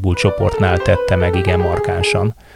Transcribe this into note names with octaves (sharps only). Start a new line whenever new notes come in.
B4
D5
A#4
A4
G4
C5
B4
B4
A4
G4
G#4
G4
G#4
G#4